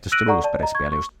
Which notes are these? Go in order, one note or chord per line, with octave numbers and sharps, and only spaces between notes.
E6 F#6 A#6 D7 D#7 F#7
A4 D5 F#5 A#5 C#6
D5 A5
D#5 A#5
C#6 G#6
C#6